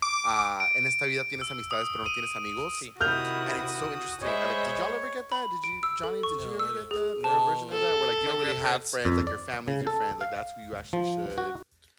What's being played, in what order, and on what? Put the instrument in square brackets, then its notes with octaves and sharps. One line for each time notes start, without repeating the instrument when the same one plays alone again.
[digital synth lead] D6
[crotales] D7
E6
D#6
D#7
[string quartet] C3 D#3 E4 [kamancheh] F#4 D#6 [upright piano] F6 G6 F7
[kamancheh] G#3 C5 [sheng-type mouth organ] C#5 [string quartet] D#5 E5 B5
[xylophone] B5
D7
E6
A4
C#6
E6
G#4
A5
[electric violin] A4
[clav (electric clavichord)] F2
D5
C#3
A4
F5
F3
F#4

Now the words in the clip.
uh, en esta vida tienes amistades pero no tienes amigos. Sí and it's so interesting. I, like, did y'all ever get that? Did you, Johnny? Did no, you ever get that no. or a version of that where like you My don't really have friends, like your family's your friends, like that's who you actually should.